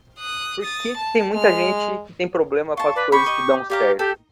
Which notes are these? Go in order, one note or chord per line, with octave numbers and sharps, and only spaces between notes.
D#6 F#6
D#6 A6
A5
G#3 F6
F4 A5 C#6
B4 D5
G4 B5 C#6
D#5
G4 C#5 D5 F5 A#5
G4 A4 G5